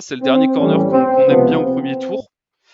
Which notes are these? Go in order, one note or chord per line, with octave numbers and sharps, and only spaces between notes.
C4
A1 A2 E3 G3 C#4
C4
C#2 C3 F3 B3
C4